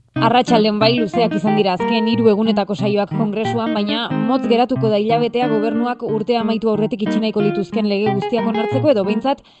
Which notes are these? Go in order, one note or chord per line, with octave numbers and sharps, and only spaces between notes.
C3 D#4
F3 G#3 D4
C3 D4
D#4
F3 A#3 F4
D#4
D#3 G4
G3 A#3 A#4
A#2
G#3
C3
D#3 G3 A#3
A#2 G4
D#4
G#3
D4
D#3 C4
G#3
C3
D#3 A#3
D#3 D4
A#3
D3
G#3
D#3
G3 A#3 D#4
D#3 F4
G#3
C3 G4
G#4
G3 A#3 A#4
G#4
A#2
G3 A#3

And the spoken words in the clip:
Arratxalden bai luzeak izan dira azken hiru egunetako saioak kongresuan, baina motz geratuko da hilabetea gobernuak urtea amaitu aurretik itxinaiko lituzken lege guztiak onartzeko edo behintzat